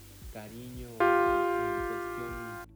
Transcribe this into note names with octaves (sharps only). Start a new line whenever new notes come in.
F4 G4